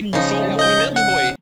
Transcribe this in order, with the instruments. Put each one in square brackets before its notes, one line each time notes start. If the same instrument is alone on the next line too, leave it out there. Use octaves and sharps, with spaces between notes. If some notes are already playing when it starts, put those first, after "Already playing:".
[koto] C#3 F3 D#4
[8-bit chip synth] D#5 G6
F#5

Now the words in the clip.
Sim, o, foi, é, o o movimento movimento. foi.